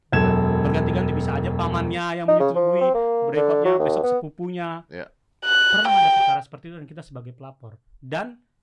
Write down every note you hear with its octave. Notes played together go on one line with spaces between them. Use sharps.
E1 F#2 A4 G#6 E7
D#4
C#3
F3
C4
A#3
D3
F#3
D#2
B3
F#6
G5